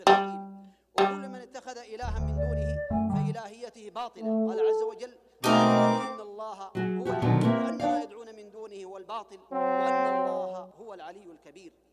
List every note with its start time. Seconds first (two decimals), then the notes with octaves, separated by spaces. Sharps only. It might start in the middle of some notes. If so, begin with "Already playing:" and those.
0.07 G3
0.98 G3
2.03 D1
2.18 D2
2.37 D5
2.90 F#2 A3 G#5
3.10 D3 G3 G5
4.18 A3
4.51 A4
5.44 B2 G#3 A3 C4 D#4 E4 A#4 D6
6.75 F#3 F#4 G#4
7.05 F3 E4 F#4 G4
7.22 B2 D3 D#3 F3 F#3 B3
7.43 A#3 C4 E4 A#4 B4
7.80 D4 C#5 D5 F5
9.52 F#3 C4